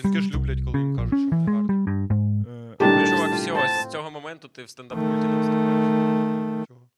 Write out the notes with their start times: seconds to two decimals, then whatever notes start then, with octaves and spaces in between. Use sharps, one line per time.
0.05 G3
0.34 C2
0.74 C#3
0.98 A#1
1.12 C#4
1.32 E3
1.47 G#3
1.69 G3
1.87 G2
2.10 G#2
2.80 A2 D#3 G3 D4 G4 A5
3.32 F4
3.55 C4 A5
4.94 D#3 A3